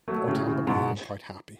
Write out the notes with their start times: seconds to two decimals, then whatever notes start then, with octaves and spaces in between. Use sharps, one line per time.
0.08 F#3 A3
0.27 A2 C#3
0.47 A2 C#3
0.67 G#2 B2